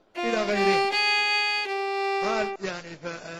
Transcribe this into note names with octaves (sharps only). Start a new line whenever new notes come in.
F4
G4
G#4
G4